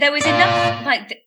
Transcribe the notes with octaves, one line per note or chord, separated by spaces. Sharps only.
F4 D5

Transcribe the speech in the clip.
there was enough like